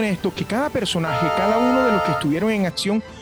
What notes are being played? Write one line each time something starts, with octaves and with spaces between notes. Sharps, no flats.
A4 D#5 F5 A#5 F6